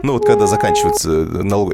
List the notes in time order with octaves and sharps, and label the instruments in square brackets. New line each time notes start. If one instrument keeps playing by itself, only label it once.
[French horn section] G#4